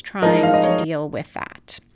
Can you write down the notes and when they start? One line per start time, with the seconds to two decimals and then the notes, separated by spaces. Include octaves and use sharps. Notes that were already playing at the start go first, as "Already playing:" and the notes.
0.22 F3 G#3 D#4 A#4 D#5
0.43 F5
0.54 D#5
0.63 C#5